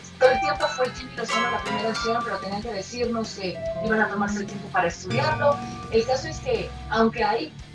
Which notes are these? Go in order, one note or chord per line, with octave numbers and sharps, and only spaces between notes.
G5
E6 F#6
G#4
G4 C#5 C6 E6
C4 F5 B5
D6 F6
E5
F3
G4
G#3
C#3
C2 A2 A#3 F#5 D6 D#7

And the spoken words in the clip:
todo el tiempo fue Jimmy Lozano la primera opción, pero tenían que decirnos que iban a tomarse el tiempo para estudiarlo. El caso es que, aunque hay